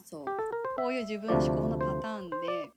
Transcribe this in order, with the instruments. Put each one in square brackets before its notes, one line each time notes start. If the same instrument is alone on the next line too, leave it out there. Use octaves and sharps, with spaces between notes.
[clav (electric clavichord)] G4
A4
A#4
C5
E5
D2 C3 F3 A3 D5
C5
C5
D5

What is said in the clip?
そこういう自分の思考のパターンで。